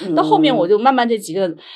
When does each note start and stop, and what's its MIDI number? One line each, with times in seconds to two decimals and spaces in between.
0.13 0.62 51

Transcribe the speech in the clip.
到后面我就慢慢这几个